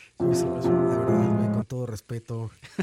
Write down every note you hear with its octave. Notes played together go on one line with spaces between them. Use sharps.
F2 C3 F3
F2 C3 F3
A2 F3 G#3